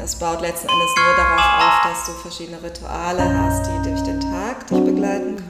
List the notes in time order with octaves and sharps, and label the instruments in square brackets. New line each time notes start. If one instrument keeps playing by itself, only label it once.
[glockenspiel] C6 D#7
C#6 F6 G#6 C7 C#7
G#5 D6 D#6 E7 F#7
A5 A#5 C6 E6 A#6
[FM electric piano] A#1 F#2 C#4 D#5 A#5 G6
F#3 C4 D4 F#4